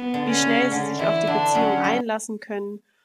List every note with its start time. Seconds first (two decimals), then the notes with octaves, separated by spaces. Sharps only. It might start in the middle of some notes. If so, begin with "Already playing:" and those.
Already playing: B3
0.14 D3
0.28 C#4
0.43 C#3
0.71 D3
0.98 E3 E4
1.27 D3 D4
1.55 F#3 C#4
1.84 G3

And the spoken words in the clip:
wie schnell sie sich auf die Beziehung einlassen können